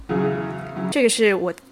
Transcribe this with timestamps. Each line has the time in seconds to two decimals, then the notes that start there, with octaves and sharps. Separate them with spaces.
0.09 E2 C#3 F#3 E4 G#4
0.76 C#3 F#3 E4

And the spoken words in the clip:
这个是我